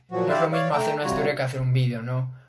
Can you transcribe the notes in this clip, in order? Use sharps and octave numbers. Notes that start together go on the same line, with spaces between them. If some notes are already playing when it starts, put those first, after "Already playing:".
A#2 F3 F#3 F#4
E4 G4 C5 D5 E5 F5
C#5 D5 F5
A3 G5 A#5
C3 G3 F4 F#4 C#5 A#5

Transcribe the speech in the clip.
no es lo mismo hacer una historia que hacer un vídeo, ¿no?